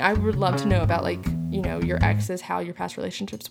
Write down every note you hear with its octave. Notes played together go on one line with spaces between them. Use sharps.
F#2
C#3
B2
C#3
G#2
G#2
F#2
E2
E2
E2
G#2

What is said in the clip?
I would love to know about like, you know, your exes, how your past relationships